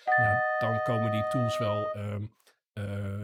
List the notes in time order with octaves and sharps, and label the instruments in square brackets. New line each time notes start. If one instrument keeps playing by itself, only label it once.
[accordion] D#5 [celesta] F#5 A6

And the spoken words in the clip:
Ja, dan komen die tools wel, uh,